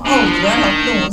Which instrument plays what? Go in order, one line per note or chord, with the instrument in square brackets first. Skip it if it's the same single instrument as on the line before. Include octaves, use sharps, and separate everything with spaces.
[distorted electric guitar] B2 [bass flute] D4
[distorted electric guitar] F3
D#3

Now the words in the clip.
aldri har hatt noen